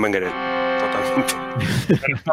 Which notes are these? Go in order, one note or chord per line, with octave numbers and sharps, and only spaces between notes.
F3 G3 C4 F#4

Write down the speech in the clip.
Benguerel totalmente. es una